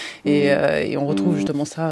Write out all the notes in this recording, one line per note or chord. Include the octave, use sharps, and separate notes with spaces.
G2
G2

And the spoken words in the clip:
et, euh, et on retrouve justement ça.